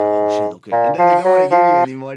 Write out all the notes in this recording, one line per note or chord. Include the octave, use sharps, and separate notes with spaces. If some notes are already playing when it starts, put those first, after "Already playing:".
Already playing: G#2
A#2
F3
F#3
F3